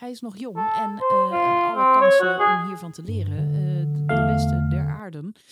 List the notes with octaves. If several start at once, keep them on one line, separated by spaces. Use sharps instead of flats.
A4
C5
F4
C4
C#5
F#4
G#4
G2
D3
E2 A3 F5